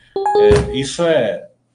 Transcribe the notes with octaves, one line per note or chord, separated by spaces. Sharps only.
G4
G#5
G#4